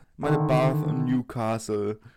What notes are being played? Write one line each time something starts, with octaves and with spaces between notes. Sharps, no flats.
D3 D#3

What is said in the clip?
meine Bath und Newcastle,